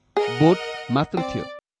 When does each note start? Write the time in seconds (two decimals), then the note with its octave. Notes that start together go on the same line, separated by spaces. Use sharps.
0.17 G#4 A#4 D#5 F#5
1.17 C4 D5